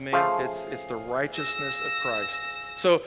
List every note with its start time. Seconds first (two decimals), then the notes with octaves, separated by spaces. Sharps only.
0.12 C#3 F3 A3 G#4 F5
1.35 E6 A#6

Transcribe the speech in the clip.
me, it's, it's the righteousness of Christ. So,